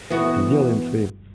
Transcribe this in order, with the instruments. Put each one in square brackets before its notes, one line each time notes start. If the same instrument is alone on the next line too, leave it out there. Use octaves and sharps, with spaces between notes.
[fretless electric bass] E3 [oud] B3 F#4